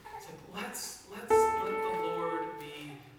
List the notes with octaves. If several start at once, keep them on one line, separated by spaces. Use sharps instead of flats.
A4